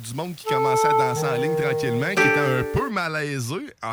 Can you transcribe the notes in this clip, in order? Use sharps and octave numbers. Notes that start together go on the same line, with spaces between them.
A4
D#3
D4 G4 A4